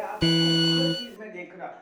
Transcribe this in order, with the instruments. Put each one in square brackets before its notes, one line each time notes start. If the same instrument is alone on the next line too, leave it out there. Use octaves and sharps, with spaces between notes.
[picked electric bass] E3 [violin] F#6